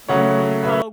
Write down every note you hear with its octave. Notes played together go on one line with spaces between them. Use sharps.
C#3 F#3 A3 C#5 F#5
B4 E5